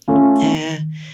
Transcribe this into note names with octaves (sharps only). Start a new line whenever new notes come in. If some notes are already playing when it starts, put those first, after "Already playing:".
A3 C#4 F4